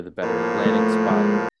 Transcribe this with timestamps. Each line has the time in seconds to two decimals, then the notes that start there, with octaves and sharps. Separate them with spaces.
0.21 A2 F3 A#3
0.66 A3
1.10 G#3